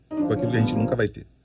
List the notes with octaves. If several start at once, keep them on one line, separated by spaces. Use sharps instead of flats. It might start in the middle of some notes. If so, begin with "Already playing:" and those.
D#4
G2 D3 F3 D4
C#4
B3
A#3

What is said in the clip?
e com aquilo que a gente nunca vai ter.